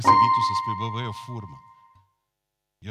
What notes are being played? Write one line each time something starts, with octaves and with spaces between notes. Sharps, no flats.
A#5 C6